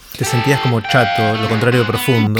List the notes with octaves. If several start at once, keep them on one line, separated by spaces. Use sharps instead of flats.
G4 A4
F5 G5
A3
G#2
C5 F#5
B3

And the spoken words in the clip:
Te sentías como chato, lo contrario de profundo.